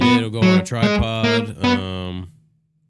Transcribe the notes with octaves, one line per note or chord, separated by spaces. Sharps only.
B3
F#3
G#3
A#3
B3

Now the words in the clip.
Yeah, it'll go on a tripod. Um,